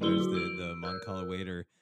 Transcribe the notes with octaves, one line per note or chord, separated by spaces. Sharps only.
D3 F#3 E4 G#4 C6 G7
D3 F#4
E6 D7
A#4 E6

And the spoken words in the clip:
There's the the Mon Cala waiter